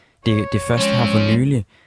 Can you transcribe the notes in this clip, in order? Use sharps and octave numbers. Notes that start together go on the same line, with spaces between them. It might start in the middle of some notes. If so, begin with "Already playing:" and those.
C#5
F3 G#3 C4 C#4